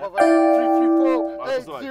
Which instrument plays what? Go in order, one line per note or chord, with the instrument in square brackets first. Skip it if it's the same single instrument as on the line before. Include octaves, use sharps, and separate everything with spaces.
[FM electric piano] E4 D5 F5 G5